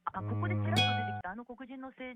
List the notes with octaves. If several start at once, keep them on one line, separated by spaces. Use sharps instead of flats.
G#2
F#5 G#5